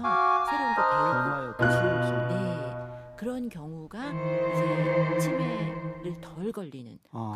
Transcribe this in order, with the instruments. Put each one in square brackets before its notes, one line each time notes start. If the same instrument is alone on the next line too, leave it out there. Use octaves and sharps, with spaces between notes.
[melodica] F#4 F5 G#5 D6
G#5 A#5
D4 A#4 C5 D#5
[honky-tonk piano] B2 F4 F#6
[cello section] D#3 E3 C5